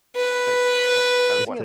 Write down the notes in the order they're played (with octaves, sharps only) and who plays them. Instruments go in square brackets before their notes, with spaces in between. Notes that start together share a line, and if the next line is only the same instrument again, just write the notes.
[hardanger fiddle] B4